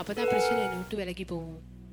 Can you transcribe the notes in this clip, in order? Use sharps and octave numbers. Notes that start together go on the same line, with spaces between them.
A4
B4
F#5
G#5
A#4